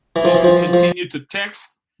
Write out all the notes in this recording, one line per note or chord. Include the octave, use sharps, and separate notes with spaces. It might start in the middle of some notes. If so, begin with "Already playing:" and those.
E3
F3
E3
F3
F3